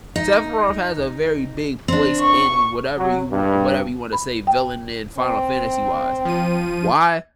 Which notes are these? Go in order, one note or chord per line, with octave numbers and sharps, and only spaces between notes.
D#4
C4 D4
C#6
F#3
G2
B5
G5
C4
F3 D#7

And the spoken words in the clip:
Sephiroth has a very big place in whatever you want, whatever you want to say, villain in Final Fantasy wise. Why?